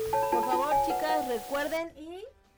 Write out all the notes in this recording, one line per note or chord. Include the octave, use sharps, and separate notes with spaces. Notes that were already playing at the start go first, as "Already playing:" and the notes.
Already playing: A4
C#5 A5
B5
F4 A5
B5
F4 A5
C#5 G#5
B4 F#5
B4 F#5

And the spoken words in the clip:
Por favor, chicas, recuerden y